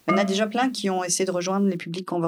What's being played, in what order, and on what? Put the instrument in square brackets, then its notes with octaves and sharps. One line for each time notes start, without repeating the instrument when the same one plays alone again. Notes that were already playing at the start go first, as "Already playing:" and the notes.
[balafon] G3 G#3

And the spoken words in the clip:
Il y en a déjà plein qui ont essayé de rejoindre les publics qu'on veut